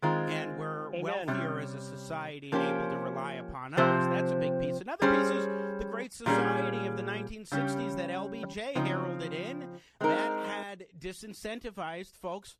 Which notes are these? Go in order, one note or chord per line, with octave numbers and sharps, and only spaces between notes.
D#3 G#3 C4 F4 G#4
C3 G3 C#4
F3 A#3 C#4 G4 C5
C3 F3 C4 G4 C5
G3 C#4 G#4 C5
A#2 G3 C#4 G#4
C#3 G3 C#4 G4
C#3 F3 C4 D#4
G#3 C4 D#4 A#4